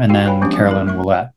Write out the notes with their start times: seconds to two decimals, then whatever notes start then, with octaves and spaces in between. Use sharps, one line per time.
0.09 D#4 F4 F#4 A4 F5 G5
0.26 B4 C#5 F5 G5 G#5 B5
0.41 F3 G#3 B3 C#4 D4 G4
0.54 F#3
0.69 E4 A#4
0.87 A3 E5 C#6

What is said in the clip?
and then Caroline Ouellette